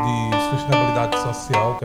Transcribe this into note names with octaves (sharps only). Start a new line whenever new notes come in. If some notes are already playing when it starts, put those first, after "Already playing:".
Already playing: D3
D4
D4
B3
F#3